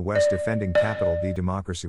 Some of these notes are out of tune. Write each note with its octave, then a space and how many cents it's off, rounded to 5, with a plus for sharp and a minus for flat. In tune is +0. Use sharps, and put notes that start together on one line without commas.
D5 +10
D5 +25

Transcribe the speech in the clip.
West defending capital D democracy